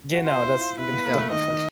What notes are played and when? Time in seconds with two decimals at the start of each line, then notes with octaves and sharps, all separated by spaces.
0.14 F#4
0.25 F4 C5
0.43 E4
0.61 F4
0.78 E4 B4
0.92 B3
1.05 A#3
1.18 A3
1.31 D#3 D#5
1.50 D#3